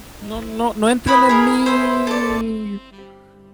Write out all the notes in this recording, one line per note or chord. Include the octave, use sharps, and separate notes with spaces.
E4 B4 B5 D#6
G#4 A#4
C5 E5 C6
A4 D5